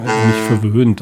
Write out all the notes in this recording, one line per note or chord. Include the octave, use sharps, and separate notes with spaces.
A2